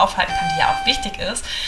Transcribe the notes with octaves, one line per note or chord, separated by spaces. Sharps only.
G5